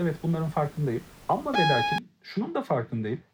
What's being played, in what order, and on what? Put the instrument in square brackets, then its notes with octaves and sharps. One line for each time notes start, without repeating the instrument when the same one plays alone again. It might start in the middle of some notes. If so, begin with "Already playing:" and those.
[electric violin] G#5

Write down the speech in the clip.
Evet bunların farkındayım. Ama ve lakin şunun da farkındayım.